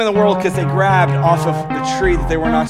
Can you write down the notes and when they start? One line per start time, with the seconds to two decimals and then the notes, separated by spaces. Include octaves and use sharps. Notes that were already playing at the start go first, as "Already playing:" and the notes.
0.15 F#3
0.54 C#3
0.90 C#3
1.08 C#3
1.26 D#3
1.70 C4
2.04 F1
2.45 A#3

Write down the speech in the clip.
in the world because they grabbed off of the tree that they were not